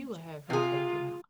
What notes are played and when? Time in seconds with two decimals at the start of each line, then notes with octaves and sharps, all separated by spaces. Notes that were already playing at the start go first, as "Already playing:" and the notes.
0.50 C3 F4 G#4